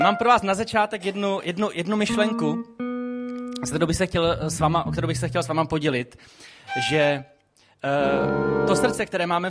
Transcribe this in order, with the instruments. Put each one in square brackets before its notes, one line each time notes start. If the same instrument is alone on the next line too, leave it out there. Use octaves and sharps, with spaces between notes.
[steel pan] F5
[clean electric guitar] A#3
B3
[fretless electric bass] D#1 A1
E3
E1 D#2 D#3 D4
D2 D#3 A#3
B2
[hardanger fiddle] G5
[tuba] C#2 [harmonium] D3 G3 A#4